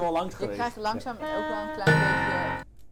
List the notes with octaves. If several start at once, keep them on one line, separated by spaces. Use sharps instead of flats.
D#4
F#1 D#3 C4 A#5 F#6 A6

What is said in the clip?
wel langs je krijgt langzaam ook wel een klein beetje